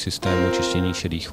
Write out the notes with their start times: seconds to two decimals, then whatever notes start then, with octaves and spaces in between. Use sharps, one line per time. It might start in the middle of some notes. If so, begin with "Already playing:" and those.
0.22 F4
0.26 A#4
0.30 C4